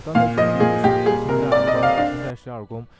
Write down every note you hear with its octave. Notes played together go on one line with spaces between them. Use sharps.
A#2 F5
F3 D#5
A#2 G#4
A#2 G4
G3 G#4
C3 A#4
C3 D5
D#5
C4
F5
D4 F5